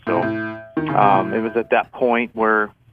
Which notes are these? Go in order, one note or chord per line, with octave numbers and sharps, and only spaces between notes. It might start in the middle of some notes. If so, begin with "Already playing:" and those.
A2
C3
A2
D#3
C#3
C3
A2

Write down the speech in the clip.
So um, it was at that point where